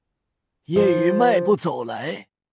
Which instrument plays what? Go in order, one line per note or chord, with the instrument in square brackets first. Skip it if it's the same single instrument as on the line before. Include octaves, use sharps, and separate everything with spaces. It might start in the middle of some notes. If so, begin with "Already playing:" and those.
[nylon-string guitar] F3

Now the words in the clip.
夜雨迈步走来，